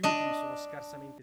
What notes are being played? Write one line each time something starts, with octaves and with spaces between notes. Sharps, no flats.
D4 D#5